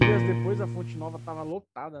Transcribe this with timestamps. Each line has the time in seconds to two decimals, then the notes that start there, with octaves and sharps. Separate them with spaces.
0.01 A#2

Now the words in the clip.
dias depois, a Fonte Nova estava lotada